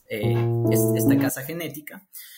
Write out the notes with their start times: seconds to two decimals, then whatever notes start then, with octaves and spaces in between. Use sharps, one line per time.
0.23 A#2
0.65 A3 E4
1.06 C#3